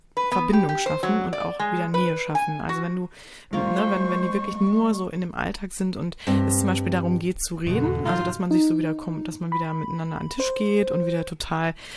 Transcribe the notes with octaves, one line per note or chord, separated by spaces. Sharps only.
B4
B3
G4
G4
C5
F#3
D5
G#3
B4
G#5
F#4
G3 G#3 A#3 F4 A#4 C5 C#6
E5 G5 G#5
G2 C4
G#1 F#2 B2 D3 F#4
E2
G#2 D#3 F4 A#5 G6
D#4
B5
C5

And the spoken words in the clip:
Verbindung schaffen und auch wieder Nähe schaffen. Also wenn du, ne, wenn, wenn die wirklich nur so in dem Alltag sind und es zum Beispiel darum geht zu reden, also dass man sich so wieder kommt, dass man wieder miteinander an den Tisch geht und wieder total